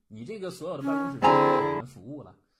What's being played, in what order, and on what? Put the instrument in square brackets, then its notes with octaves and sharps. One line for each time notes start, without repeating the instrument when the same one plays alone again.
[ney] C#4
[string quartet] D3 E4 [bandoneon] C4 [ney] G#4 [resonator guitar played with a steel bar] D5 G#5 A#5